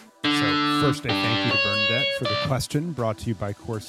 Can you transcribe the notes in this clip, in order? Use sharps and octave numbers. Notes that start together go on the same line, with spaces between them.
D3
D4 G4
C#5
C2 D5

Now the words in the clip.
So, first, a thank you to Bernadette for the question brought to you by Course